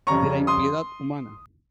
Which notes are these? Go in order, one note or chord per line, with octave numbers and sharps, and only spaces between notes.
F2 C#3 G3 C#4 A#5 C#6
C6 D#6